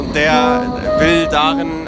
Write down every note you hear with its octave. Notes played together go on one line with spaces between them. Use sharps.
B3
D#5
C#4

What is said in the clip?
Und der will darin.